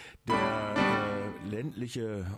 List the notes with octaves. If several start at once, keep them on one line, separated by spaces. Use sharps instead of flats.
B2 G3 D4 B5
B2 G3 D4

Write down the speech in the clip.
Der äh, ländliche